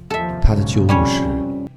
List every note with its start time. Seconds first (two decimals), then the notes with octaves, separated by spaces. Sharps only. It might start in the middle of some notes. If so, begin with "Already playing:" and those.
0.10 D#2 F3 A4 E5
0.46 B1 G#2 C#3
0.89 F2 G3 C#4 C#5